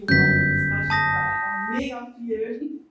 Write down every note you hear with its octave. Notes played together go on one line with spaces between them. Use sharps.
G1 F#2 G6 B6
A5 D#6 A#6